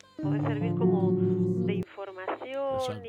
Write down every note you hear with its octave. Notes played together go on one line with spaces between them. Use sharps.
D#4
A2 D3 D4
A2
F3 F4
F#3 A#3 F#4
A2
A2
F3
A#3